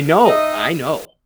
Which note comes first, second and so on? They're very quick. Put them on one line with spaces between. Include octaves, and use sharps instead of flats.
D#4 D#5 E5